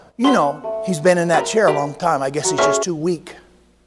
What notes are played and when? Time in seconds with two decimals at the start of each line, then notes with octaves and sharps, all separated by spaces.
0.24 B3 C#4 F#5 C6 E6
0.64 A3
1.34 A#4 B4
1.68 G4 A#4
2.43 F#3 F#5
2.58 C4 C#4 G#4 A4 C#5 E5 C#6 F6